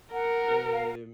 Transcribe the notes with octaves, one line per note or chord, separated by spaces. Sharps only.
A#4 F#5
F5